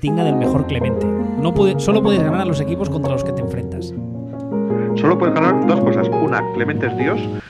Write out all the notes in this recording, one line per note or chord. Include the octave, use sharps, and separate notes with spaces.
G#3 G#4 G#5
F#4 F#5
C4
D#4 D#5
F2 C4 C5
F2
G#3 C5
A#4
G#4
G#3 A#4
A#3
A#3
C#3 G#4
C#3 A#4
G#3 C4 C5
C#4 C#5
F#2
D#4 D#5
G#3 C#4 C#5
C#4
F2
C#3
C#4 C#5
F#3
F2 A#4
C3
F3
A#2
C#4
C#4
G#3 A#4
A#2 G#4
G#3 A#4
G#3 C#4 C#5
C4 D#4 D#5
A#4 A#5
C3
G#4 G#5
G#3 F4 F5
C#4 C#5
A#2
G#4
F#3 A#4
G#4 G#5
F#3
G#4 G#5
F#3 A#4 A#5
G#2
A#2
F#4 F#5
F#3
G#4 G#5
G#2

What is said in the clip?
digna del mejor Clemente. No puede, solo puedes ganar a los equipos contra los que te enfrentas. Solo puedes ganar dos cosas. Una, Clemente es Dios.